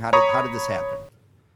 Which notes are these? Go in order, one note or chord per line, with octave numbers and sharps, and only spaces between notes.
C#5 A#5 B5 C#6 D#6